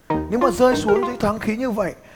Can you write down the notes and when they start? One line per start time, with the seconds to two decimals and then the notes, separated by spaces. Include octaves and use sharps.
0.10 D#2 D#3 D#4
0.41 F4
0.72 G2 D#3 D#4
0.88 A#4
0.96 G4
1.03 F4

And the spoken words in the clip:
Nếu mà rơi xuống dưới thoáng khí như vậy